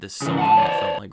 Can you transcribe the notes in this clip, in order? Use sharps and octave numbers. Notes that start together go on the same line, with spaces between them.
C#3 E3
F#5 A5
C#5 D5